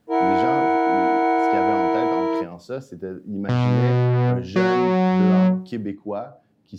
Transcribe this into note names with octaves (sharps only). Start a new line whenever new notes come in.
E4 A#4 F#5
B2
F#3